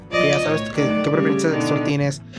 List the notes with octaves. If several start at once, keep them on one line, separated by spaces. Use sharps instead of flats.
F3 D5 D#5
A2 C#5
D#3 A3 D5
C#3 G3 A3
B2 D3 D#3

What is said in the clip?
que ya sabes qué preferencia sexual tienes,